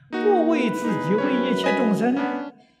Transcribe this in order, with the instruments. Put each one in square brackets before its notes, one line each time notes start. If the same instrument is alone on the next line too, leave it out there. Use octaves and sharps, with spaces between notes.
[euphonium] A#3 [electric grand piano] D#4 F#4
[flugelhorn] B4
[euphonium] E2 [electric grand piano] D#4 G#4
[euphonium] F#2 [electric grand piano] C4 C#4 C#5
[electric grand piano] D#5 G#5 B6
[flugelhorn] B3 [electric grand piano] C#4 D4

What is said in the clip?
不为自己，为一切众生，